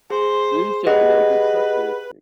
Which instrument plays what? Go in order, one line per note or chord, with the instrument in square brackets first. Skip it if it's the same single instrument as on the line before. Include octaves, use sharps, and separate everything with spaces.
[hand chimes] G#4 [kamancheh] C5
[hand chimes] G4 G#4 F#5 [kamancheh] B4 [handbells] D#5